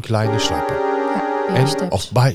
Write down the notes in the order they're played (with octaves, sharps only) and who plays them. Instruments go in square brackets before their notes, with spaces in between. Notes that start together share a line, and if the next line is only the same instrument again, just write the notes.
[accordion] C#4 D4 G4 G#4 A#4